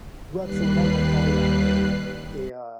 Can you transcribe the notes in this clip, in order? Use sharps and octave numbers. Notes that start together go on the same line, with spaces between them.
D#2 G3 B4 F#6 C7